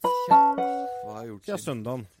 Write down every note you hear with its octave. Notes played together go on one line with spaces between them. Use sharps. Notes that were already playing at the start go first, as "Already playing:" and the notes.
B4 B5
C#4 A5
B4 F#5